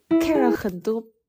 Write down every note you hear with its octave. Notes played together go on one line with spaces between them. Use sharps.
E4
G#4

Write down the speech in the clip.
care 很多